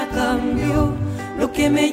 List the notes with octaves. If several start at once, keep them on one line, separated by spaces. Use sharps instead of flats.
A3
G3
B2
B2
A2
G2
E2
B2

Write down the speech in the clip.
a cambio lo que me